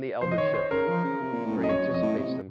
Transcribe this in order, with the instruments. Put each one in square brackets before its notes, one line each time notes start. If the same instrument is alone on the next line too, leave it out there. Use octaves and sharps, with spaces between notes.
[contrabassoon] F3 [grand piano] C5
[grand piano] D#5
[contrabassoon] D#3 [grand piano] C#5
[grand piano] C5
[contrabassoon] C#3 [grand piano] A#4
[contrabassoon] F3
C#3
C3
A#2
A2
F#2
[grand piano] D#5
[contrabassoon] F#2 [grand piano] C#5
[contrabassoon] F2
[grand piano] D#5
[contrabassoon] A2
C3